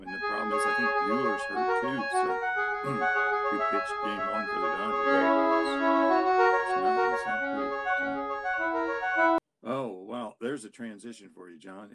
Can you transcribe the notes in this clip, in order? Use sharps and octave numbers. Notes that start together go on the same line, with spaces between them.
G#5
G#4
G#4
C#5
G#5
G#4
G#4
C#5
C#5
G#5
F#4
A#4
C#5
G#5
F#4
A#4
F#5
G#4
G#4
C#5
F#5
G#4
G#4
C#5
E5
G#5
G#4
C#5
E5
G#5
G#4
C#5
G#4
C#5
C#4
E4
G#4
C#5
C#4
E4
C#5
F#4
F#4
A#4
C#5
F#4
F#4
A#4
C#5
F#5
C#4
G#4
C#5
F#5
C#4
G#4
C#5
F#5
E4
A#4
C#5
F#5
E4